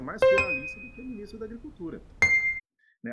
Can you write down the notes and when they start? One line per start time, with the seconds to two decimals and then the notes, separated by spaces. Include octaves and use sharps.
0.22 C5
0.38 D#7
2.22 C7